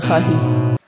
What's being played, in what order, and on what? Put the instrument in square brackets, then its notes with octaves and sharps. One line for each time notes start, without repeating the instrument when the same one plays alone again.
[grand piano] G#2 [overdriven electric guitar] B2
[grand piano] A2
G#2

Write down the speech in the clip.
خواہی،